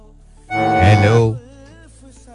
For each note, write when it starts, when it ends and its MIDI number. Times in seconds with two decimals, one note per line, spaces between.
0.50 1.17 39
0.50 1.17 45
0.50 1.17 78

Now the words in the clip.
हेलो